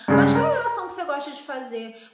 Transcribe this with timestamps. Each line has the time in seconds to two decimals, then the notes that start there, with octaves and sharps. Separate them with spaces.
0.08 G2 C#3 G#3
0.35 A#4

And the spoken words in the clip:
Mas qual é a oração que você gosta de fazer?